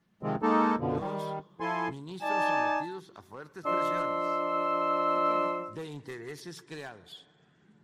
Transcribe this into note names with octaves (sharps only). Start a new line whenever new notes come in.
C3 D#3 F3 G#3 C4
G#3 A#3 D#4 A4
F#2 B2 D3 F3
D#3 G3
F3 E4 A4 G#5 C6
D#4 D5 G#5 A5
F3 D4 D#5 C6 E6